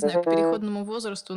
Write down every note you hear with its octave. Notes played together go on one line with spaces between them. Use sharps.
D3
F3
E3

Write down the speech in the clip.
знаю, к переходному возрасту